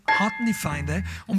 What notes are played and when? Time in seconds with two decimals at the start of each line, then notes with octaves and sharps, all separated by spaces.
0.08 A5 G#6 C7
0.72 E2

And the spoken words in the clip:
hatten, die Feinde, um